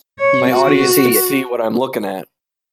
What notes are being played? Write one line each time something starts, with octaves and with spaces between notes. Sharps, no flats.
C#5
F#4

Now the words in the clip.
You my audience see can it. see what I'm looking at.